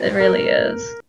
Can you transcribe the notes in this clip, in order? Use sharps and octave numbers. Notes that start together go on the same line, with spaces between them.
A#4